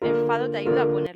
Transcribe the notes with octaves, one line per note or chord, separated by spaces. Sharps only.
D3 A#3 F4 A#4
D3 A#3 F4 A#4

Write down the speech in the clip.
enfado te ayuda a poner